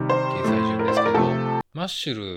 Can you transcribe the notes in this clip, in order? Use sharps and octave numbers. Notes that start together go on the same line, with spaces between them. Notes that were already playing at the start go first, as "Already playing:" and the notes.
Already playing: C3 D#3 G3
C5
A2 A3
A#4
C5
D5
A#4
C3 F3 A3 A4